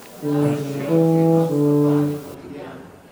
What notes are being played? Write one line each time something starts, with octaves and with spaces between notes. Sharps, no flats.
D3
C#3
E3
D3